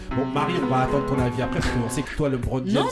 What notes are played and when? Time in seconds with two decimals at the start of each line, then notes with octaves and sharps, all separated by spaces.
0.11 C3
0.36 G#3
0.63 B3
0.88 G#3
1.14 B2
1.41 C4
1.65 B2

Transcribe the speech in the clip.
Bon, Marie, on va attendre ton avis après parce qu'on sait que toi, LeBron James,